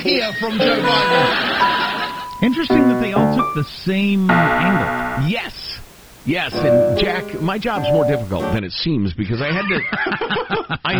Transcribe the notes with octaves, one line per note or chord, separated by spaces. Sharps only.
F3 F#3
A#6
D3 C4
B4
B3 C4
B5
B2
D2
D6
B1
G2 A#2 D#3 E3 B3 D5
G#3 G4
F#2 D4
F#3 G3 A3 D4 F#4 G4